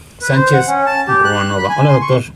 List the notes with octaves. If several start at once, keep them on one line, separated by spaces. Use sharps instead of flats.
B4
C5
F#5
C#4
A5
G4
F#6
B5
G#5
C6
C#6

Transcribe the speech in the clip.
Sánchez Ruanova. Hola, doctor.